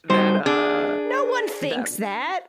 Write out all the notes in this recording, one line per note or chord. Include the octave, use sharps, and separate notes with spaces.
G3 D#4 F#4 C5
D4 G#4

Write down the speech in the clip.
that that uh. No one thinks that.